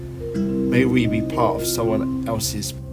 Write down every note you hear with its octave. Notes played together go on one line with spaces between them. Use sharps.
A#4
C4
D#4
D#5
A#4
F4
C4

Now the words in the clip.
May we be part of someone else's